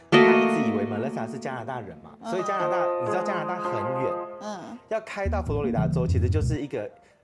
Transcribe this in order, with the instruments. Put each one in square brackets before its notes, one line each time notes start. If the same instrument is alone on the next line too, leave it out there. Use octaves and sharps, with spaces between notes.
[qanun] A3 A#3 F#4 D#5
[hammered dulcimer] D#5
F3
G#3
F3
[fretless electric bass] D#2
A1
A#3
D#1 C#3 E3 G3
F2 G#2
C#2 B2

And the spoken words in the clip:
他一直以为 Melissa 是加拿大人嘛，所以加拿大，你知道加拿大很远，嗯，要开到佛罗里达州，其实就是一个